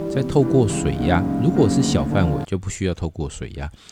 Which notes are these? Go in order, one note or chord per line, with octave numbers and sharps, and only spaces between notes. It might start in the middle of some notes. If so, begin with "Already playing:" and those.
Already playing: E3 G3
C3
E3 G3
C#2
C#3 F#3 A#3 D#4
C#2
C#3 F#3 A#3 D#4
D2
D3 F3